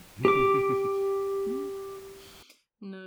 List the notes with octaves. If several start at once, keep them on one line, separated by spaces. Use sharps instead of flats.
G4 D6